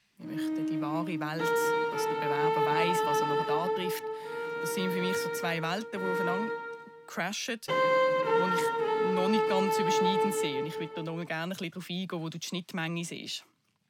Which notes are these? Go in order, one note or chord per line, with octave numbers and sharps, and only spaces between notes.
D#4
A#4
A4
A#4
A#4
C5
A#4
A4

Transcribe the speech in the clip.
Wir möchten die wahre Welt, dass der Bewerber weiß, was er noch da trifft. Das sind für mich so zwei Welten, die aufeinander crashen, die ich noch nicht ganz überschneidend sehe. Und ich würde da noch gerne ein bisschen darauf eingehen, wo du die Schnittmenge siehst.